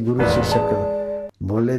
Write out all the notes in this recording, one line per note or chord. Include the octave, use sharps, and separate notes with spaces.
E1 A1 B4 D5
G#3 D5 A5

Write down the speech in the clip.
गुरु शिक्षक बोले